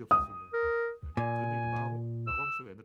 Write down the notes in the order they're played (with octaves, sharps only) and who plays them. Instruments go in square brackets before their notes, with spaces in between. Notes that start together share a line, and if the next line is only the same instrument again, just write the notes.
[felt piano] D#6
[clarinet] A#4
[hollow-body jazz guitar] A#2 [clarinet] G#5
[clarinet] E6